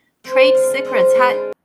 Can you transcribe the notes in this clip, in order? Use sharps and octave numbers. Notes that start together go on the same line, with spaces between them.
C4 G5
D3
G#3 F5
D3
C4 D#5
D3 F5
G#3 G5
D3 F5